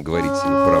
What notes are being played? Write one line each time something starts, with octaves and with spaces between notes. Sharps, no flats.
C#4
C#4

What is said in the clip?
говорить про